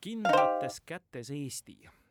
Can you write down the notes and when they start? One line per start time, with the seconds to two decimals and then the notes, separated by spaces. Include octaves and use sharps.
0.25 F5
0.29 D#4
0.33 C5
0.37 G4